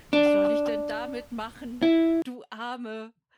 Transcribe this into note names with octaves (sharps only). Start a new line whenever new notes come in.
D4
E4